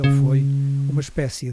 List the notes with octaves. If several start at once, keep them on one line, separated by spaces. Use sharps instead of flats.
C#3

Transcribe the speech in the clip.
ele foi, uma espécie